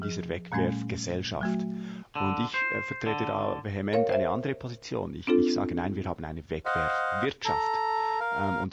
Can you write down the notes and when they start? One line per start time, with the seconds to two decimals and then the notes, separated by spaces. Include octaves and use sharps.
0.02 F3 G#4
0.52 A#2 G3 A3 C#4 G#5 G#6
1.41 F#3 A3 F#4
2.16 D3
2.54 C5
3.06 D3
3.93 A#4 C#5 F5
4.09 C5 E5
5.27 C4 D4 F4 A4
6.65 C5 D#5 F5 F#5
7.45 A4 A#5
8.20 A#4 F5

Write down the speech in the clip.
dieser Wegwerfgesellschaft. Und ich äh, vertrete da vehement eine andere Position. Ich, ich sage, nein, wir haben eine Wegwerfwirtschaft. Ähm, und